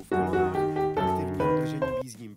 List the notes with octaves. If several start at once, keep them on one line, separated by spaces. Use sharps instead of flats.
F#2 F#4
F#4
D#3 G4
G4
F#2 A4
D#3 B4
C5